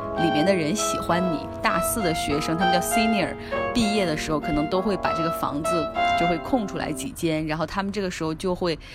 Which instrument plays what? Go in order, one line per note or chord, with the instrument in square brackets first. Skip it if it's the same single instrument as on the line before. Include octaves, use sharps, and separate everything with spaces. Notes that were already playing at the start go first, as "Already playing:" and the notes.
Already playing: [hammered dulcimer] E3 G#3 C#4 E4
[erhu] G5
E5
[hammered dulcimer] E3 A#3 E4 A#4 [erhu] E5
[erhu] E5
F5
[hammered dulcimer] A#3 E4 G#4 E5
[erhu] G5
F5
[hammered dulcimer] A#2 G3 A#3 [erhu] C#5
[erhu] F5
F5
[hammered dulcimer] G3 C#4 E4
[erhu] E5
E5
[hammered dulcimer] C3 G3 C4 E4 [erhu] F5